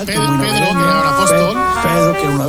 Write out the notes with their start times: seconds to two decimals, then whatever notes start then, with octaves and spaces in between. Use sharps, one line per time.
0.16 D#4
0.51 G#5
0.74 C#4
1.25 D5
1.55 F#4
1.75 A#3
1.94 D5
2.13 G4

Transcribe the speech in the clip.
que Pedro- es muy Pedro, que era un apóstol. Pe- Pedro, que era, una-